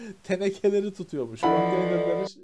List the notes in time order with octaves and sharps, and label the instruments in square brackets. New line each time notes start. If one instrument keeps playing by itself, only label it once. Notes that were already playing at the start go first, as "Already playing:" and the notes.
[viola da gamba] E3 F3 [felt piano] E4 F#5 B5 [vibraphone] A4 D5 D#5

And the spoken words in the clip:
tenekeleri tutuyormuş. Konteynerları